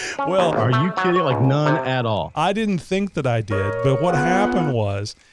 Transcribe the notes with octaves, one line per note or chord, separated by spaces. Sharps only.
C#4
D#2
G#1
A3
F#3
C#5
C#2
C3
A#4 C#5 D#5
B3 F4 G#4 F#5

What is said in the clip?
Well, are you kidding? Like none at all. I didn't think that I did, but what happened was